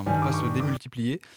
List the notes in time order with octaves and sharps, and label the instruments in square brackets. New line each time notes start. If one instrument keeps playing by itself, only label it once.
[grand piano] G2 D#3 G3 G#5
D6
C#6
D6